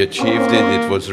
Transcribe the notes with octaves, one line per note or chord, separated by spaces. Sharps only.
A#3 C4 C#4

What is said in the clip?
achieved it. It was